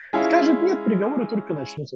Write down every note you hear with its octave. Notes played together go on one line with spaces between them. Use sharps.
G#3 C#4 E4 F4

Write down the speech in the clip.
Скажет нет, переговоры только начнутся.